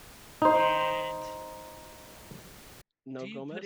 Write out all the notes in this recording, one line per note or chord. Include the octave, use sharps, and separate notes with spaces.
D#4 C5